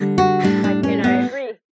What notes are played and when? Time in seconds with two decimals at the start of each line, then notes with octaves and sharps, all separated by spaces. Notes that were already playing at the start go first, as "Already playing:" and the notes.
Already playing: D3 G3
0.18 F#4
0.44 A2 G3 D4
0.64 D4
0.83 C#4
1.04 B3